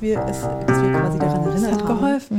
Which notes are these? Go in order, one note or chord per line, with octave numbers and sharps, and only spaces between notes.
C2
C2
C3
D#3
D3
G4
G#3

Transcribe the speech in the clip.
wir, es, dass wir quasi daran Das erinnert hat haben. geholfen,